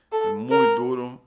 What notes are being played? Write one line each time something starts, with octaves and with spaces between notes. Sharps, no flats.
A4
A#4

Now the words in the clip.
es muy duro.